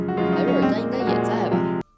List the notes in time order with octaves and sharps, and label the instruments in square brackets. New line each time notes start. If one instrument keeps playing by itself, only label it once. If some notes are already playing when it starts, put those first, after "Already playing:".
Already playing: [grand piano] F#2 C#3 F3 G#3
F#4
F#2 C#3 F3 G#3 F4
D#4
C#4
A#2 G#3 C4
A#3
A#3
F#4
A#2 G#3 G#4
C3 F3 G#3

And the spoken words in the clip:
凯瑞尔丹应该也在吧？